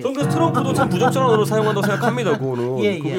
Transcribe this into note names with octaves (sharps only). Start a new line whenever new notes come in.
A#2 C#3 F#3 G#3 E4 A#4